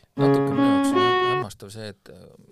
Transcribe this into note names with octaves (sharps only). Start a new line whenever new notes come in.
C#3
C#4
F#4